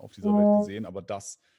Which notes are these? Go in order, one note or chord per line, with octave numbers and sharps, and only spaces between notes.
G#3